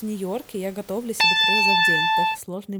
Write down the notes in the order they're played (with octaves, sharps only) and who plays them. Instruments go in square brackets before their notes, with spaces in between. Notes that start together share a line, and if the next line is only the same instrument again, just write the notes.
[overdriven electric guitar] A5